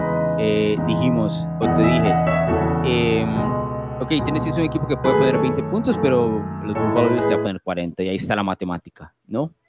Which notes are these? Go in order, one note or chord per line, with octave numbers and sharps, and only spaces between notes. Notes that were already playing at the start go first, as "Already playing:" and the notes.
Already playing: E2 C#3 G#3 D#4 B4 D#5
E2 C#3 G#3 D#4
E1 E2 C#3 D#5 F#5
E5 G#5
D#5 F#5
C#5 E5
E1 E2 C#3 F#4 A4
C#2 B2 G#3
C#2 B2 G#3
F#2 D#3 A3 G#4 B4
A4 C#5
F#2 D#3 A3
A2 G#3 D#4 A4 C#5
B4 D#5
G#4 B4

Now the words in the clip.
eh, dijimos, o te dije, eh, ok, Tennessee es un equipo que puede poner 20 puntos, pero los Buffalo Bills te va a poner 40 y ahí está la matemática, ¿no?